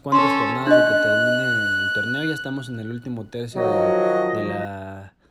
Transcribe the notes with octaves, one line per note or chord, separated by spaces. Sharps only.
C#4 A4 C6
D4 D#5 F#6
D#3 F3 F#3 D#5